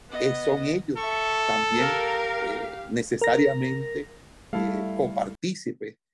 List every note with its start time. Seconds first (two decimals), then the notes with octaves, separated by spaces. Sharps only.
0.10 B3 D#5
0.97 A4 E5 C#6
1.78 G4 A#4 F5
3.21 A#4 A#6
4.53 G3 A3 E4 A4 F5